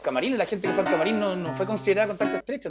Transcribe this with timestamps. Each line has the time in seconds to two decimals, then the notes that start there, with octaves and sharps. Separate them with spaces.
0.65 B3 D#4 F#4 G#4 B4
0.86 D4 D#4 F4 D#5 F#5
1.45 C3
2.20 C#4 E4 F#4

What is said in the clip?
camarines? La gente que fue al camarín no, fue considerada contacto estrecho,